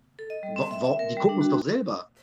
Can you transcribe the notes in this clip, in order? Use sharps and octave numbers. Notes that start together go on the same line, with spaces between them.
A4
D#5
G3
C4
E5
E5
A#4
G3
D4
F#4